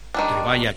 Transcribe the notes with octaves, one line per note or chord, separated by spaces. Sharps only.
D#3 G3 D4